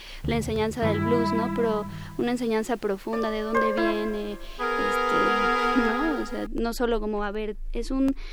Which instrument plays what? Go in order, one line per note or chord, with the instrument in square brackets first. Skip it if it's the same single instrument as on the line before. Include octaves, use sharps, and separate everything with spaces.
[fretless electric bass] E1 D2
[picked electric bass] G2 [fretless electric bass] D#3 G3 G#3 [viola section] E4
[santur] D5
C5
E4
[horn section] B3 A#4 [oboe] G#4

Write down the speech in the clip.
la enseñanza del blues, ¿no? Pero una enseñanza profunda de dónde viene, este, ¿no? O sea, no solo como, a ver, es un,